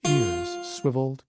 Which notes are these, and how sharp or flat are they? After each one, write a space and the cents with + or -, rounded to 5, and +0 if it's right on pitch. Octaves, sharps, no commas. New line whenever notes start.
F4 +5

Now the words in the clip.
ears swiveled